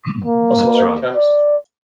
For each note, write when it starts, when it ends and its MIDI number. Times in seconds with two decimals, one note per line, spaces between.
0.24 1.03 58
1.16 1.56 74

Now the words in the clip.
possible That's possible right.